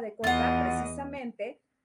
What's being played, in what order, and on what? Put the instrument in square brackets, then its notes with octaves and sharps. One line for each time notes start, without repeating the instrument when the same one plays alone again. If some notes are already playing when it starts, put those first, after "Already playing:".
[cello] E2 D#5 [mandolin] F4 F#5